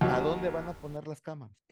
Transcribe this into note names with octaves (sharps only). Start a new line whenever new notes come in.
D#2 F#3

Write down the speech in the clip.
¿A dónde van a poner las cámaras?